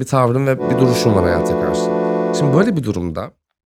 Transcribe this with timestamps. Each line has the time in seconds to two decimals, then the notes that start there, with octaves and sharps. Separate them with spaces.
0.58 F3 A3 D4 F#4 B4